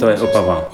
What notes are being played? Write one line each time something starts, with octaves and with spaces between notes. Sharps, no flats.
C#5